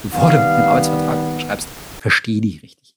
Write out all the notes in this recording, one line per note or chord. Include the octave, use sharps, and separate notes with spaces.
D#3 G3 B3 F5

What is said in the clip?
bevor du den Arbeitsvertrag unterschreibst, verstehe die richtig.